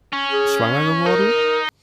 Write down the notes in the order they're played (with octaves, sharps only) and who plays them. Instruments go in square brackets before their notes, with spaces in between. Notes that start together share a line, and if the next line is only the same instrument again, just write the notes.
[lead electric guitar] C#4
[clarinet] G#4
[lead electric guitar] D#4 [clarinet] A#4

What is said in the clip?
schwanger geworden,